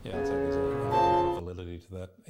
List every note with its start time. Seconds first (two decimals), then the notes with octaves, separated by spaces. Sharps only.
0.12 C#3 B3 G#4 A4
0.66 A#2 E3
0.91 A#3 C4 F4 A5